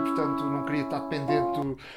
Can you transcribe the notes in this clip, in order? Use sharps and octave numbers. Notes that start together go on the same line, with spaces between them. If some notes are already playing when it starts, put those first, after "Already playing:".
Already playing: C#4 E4
F4